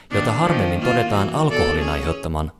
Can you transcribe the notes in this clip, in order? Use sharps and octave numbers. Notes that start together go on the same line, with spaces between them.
A#2 D#3 D4
D#3 F3
A#3 F4
E3 F#4
B2 A4 D5
C#4 G#4 C#5